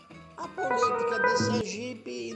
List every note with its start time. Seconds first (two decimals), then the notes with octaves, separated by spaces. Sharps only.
0.58 F#5
0.71 B4
0.83 D#6
0.95 A#4
1.12 G6
1.24 B4
1.40 A2